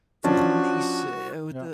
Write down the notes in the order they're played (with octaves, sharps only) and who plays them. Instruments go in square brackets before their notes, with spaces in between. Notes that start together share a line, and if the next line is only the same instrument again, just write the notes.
[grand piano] F3 C#4 D4 [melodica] F#4